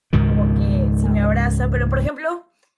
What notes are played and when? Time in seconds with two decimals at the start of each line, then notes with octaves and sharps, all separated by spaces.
0.13 C#2 G#2 B2 D#3